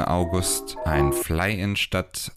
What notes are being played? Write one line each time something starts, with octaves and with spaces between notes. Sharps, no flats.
E4 E5
C#4 G4 D#6 E6
B4 D#5 A5
C#4 E4 F4 B4 G5 C#6